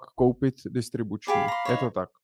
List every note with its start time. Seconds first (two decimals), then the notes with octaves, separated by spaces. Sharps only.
1.27 G4 G#4 D5 F5 B5 D6
1.48 A#5 C6
1.65 D#4 C5 C#5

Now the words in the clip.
koupit distribuční. Je to tak?